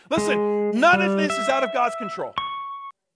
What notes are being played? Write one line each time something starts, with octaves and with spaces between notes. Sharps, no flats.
G#3
G3
E5
C#6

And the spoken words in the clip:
Listen, none of this is out of God's control.